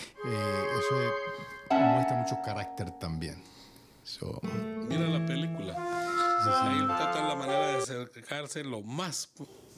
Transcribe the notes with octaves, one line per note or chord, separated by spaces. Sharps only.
G#4 C#5 C6 G6
A#3 C#4 E5 F#5 A5
A3
E3
F4 F5
E6
C4
F3 A4 F5
G4 C#5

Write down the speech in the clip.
eh, eso es- muestra mucho carácter también. So, Mira la película. sí, sí, Ahí tratan la manera de acercarse lo más